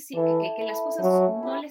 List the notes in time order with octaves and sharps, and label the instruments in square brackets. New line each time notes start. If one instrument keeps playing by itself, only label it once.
[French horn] E3 [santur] E4 A4 D5
[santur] A3 E4 B4
[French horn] F#3 [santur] A3 C#4 F#4
[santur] E4 G4 B4